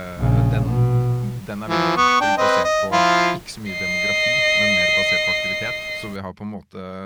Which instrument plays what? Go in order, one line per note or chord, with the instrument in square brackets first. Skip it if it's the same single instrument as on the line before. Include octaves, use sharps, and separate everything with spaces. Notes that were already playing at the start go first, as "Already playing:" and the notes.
[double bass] A#1 C#3
B2
[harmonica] E3 F3
B3 C#6
D4 G5
C4 B4 D#5
D#5
F3 E4 F4
[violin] D#5 C7